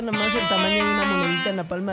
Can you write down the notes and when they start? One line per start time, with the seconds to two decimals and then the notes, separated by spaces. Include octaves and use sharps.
0.13 D4
0.35 E4
0.58 D#4
0.80 D4
1.02 C#4
1.23 C4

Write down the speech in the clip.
nada más el tamaño de una monedita en la palma